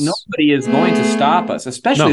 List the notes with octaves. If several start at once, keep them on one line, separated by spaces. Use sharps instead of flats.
A3 B3 G#4